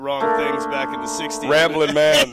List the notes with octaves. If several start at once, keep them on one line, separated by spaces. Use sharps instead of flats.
A3 A#3 D4